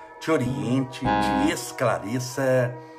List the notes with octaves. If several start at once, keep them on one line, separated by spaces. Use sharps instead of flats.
C#3 B3
C2 G#2 G3 C4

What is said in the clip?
te oriente, te esclareça